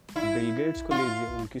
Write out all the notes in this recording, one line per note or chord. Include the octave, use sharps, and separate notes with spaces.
E4
F4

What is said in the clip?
बिल गेट्स को लीजिए, उनकी